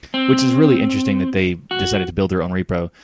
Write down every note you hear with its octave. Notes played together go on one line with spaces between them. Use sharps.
C4
F#4